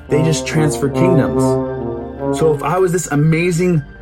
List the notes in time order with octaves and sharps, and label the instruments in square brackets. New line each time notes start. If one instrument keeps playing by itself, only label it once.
[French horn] C3
A#2
C3
C3
A#2
C#3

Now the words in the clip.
They just transfer kingdoms. So if I was this amazing,